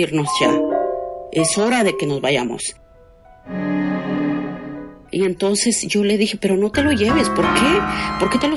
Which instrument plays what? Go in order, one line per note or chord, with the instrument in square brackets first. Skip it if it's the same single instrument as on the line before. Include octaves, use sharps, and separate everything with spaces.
[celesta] F#5 G#5 C6
D4 E4 A#4 B4 D#5 F#7
F#4 G4 C5 D5 E5 F5
E5 C#6 C7
G4
[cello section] D3 F#3 C4 D4 G#4 D#5
[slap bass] F2 G#2 [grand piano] G6 G#6
[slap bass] C#2 [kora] E4 F#4 [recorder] C5 [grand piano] C#6
[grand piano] D#1 A#1 G7 [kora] D#4 F4 D#5 [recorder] F#5
[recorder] C6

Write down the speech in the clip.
irnos ya. Es hora de que nos vayamos. Y entonces yo le dije, pero no te lo lleves, ¿por qué? ¿Por qué te lo